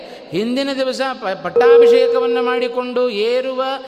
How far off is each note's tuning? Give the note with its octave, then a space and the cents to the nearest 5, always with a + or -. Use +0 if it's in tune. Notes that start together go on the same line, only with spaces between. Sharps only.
A#4 +20